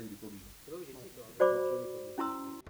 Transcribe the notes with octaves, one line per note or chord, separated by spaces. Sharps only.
F#4 C5 D5 B5 D6
C#4 E4 A#5 C6 E6